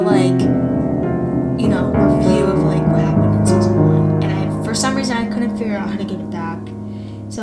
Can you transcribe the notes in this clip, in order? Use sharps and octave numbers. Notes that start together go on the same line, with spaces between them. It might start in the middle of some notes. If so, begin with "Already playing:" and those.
Already playing: F3 F#4
C3
E1
D2
F3 F4
C3
E1
D2
F#3
D#3
G#1 E4
G#2
F#3 F4
D#3